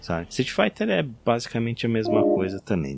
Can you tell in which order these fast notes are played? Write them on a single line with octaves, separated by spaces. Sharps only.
F4 D#4 G#3 D4